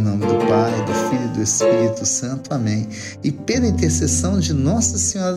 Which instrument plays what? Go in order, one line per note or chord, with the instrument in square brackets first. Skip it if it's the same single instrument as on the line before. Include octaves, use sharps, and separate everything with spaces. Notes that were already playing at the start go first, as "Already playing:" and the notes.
[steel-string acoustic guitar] D3 A#3 F4 A4
A#2 D#3 F3 A3 A#3
G2 E3 D4
F#2 F3 A3 A#3 C4 C5
D#3
G#3 E4 F4 A4 C#5
[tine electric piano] F2 D#3 B3